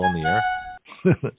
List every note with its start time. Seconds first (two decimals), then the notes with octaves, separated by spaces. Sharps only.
0.03 G#5
0.24 F#5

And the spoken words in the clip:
on the air,